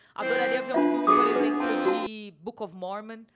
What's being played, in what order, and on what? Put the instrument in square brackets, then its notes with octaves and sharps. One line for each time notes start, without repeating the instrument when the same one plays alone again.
[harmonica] E3 C4 C5
[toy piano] D4 F4 E5 [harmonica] B4
[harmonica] B3 F#4 G#4 [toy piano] A4 D6 D#6
[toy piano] D4 B4
[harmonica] C4 F4 [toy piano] A5
[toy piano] F#4 A5